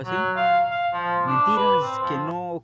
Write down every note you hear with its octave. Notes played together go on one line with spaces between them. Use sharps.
F#3
F5
F5
F3
D4
B4
C4
F3